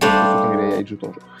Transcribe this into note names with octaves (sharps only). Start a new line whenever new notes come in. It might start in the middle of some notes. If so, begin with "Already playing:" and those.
G3 A3 D4 C5 F5